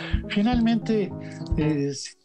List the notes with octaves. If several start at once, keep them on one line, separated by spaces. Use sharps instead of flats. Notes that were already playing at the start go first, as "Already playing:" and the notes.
Already playing: E3
A3
G#3
D#3 E3
C4
G#2
E3
D#3
D3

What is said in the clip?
Finalmente eh,